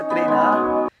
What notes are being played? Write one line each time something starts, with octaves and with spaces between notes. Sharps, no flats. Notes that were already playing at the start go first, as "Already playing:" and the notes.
Already playing: C#4 D#4
B3
G#3
G#3
F#3